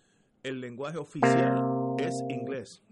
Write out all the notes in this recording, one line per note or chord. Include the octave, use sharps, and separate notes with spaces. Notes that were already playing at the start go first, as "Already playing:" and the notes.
C3 A#3